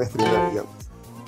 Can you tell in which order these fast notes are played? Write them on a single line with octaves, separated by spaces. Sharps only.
A4 F#4 F3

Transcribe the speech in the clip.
a estrenar, digamos.